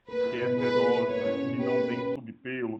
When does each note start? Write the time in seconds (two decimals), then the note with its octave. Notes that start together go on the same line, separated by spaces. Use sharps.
0.08 A#3 B4
0.25 E4
0.41 B2
0.58 G#4 B4
0.75 A#3
0.92 E4
1.08 A#3 C#5
1.25 C#4
1.43 B2
1.59 G4 B4
1.75 A#3
1.92 C#4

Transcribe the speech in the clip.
que é sedosa, que não tem subpelo,